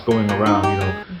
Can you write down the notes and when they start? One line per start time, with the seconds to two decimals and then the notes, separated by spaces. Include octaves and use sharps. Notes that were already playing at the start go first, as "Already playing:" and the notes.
0.11 G#3
0.29 A#2
0.46 D#4
0.63 G4
0.81 G#3